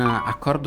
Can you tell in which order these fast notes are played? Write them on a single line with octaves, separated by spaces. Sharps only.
D6 B5 C#6